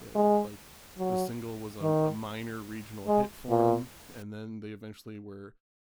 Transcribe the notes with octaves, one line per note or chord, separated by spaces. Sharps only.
G#3
F#3
D#3
G#3
A#2